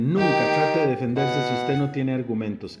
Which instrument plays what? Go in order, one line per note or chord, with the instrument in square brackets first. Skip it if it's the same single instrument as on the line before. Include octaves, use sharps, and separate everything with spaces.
[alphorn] D#3 [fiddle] G4 G5
[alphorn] B2 [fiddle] F#5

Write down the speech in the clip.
Nunca trate de defenderse si usted no tiene argumentos.